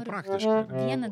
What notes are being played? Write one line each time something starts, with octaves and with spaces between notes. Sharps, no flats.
G3
A3
C3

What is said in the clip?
noriu praktiški, ne? vieną